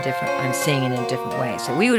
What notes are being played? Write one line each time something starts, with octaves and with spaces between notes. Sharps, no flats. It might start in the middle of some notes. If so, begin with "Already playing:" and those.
Already playing: F3 C5
C#4
F#4
A#3
A#2 D#5
F5
C4 F#5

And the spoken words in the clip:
different. I'm seeing it in a different way. So we would